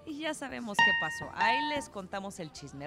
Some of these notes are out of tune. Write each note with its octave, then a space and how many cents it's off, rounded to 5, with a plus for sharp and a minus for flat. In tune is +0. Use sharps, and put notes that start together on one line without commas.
A#5 -5
A#5 -40